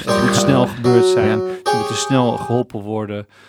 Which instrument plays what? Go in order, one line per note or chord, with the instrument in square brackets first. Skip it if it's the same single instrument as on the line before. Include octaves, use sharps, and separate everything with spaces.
[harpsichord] A#1 G3 G4 C#5 C6
F#3
G4 G#4 C#5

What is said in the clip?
Het moet snel gebeurd zijn. Ze moeten snel geholpen worden.